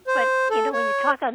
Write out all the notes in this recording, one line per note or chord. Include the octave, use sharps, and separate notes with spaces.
C5
A4
C#5